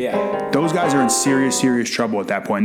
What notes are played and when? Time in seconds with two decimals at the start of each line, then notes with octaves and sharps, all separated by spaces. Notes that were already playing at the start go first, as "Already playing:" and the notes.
0.13 G3 G#3 C4
0.33 D#3
0.62 C4 D#4 D5
0.82 C4 C#4 G#4 A#4
0.97 C4 F4 G4
1.26 F#3 B3